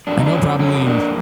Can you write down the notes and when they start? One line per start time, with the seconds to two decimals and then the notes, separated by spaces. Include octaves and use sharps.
0.07 F2 D4
0.19 D#4
0.26 D4
0.33 F2 C#4
0.59 F2 C#4
0.85 A#3 D4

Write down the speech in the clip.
I know probably